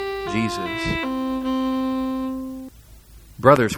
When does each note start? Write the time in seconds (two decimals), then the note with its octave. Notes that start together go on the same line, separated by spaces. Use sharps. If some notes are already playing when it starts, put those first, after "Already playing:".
Already playing: G4
0.27 F4
0.65 E4
1.03 C4
1.43 C4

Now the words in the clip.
Jesus, brothers,